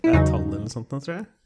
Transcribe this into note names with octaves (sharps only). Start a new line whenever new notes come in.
E4
E2 C#3 F#3 D#4